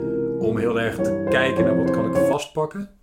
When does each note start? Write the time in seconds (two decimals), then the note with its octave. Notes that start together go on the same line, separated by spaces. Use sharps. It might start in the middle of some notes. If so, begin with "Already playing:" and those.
Already playing: C#2 C3 E3 A#4
0.39 C2 A#2
0.98 G2 E3 C#5
1.27 C5
1.57 F2 C3 E3 C#5
1.86 C5
2.15 C#3 E3 C#5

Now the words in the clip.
Om heel erg te kijken naar wat kan ik vastpakken.